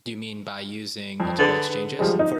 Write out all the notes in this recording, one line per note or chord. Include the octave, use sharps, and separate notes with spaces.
F2
D3 G#4 B4
D3
F3 G3 G#3
D#4